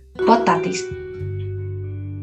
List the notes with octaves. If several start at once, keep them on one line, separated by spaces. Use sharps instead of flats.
F#4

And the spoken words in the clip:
potáteis.